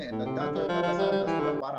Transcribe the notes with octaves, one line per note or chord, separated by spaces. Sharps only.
A2
C3
D3
G3
F3
F3
G3
G3
E3
D3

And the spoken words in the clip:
إنه ال data data scientist هو عبارة